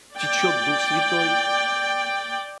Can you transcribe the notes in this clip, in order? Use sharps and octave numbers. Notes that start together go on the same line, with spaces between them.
D5 G5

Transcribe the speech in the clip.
течет Дух Святой,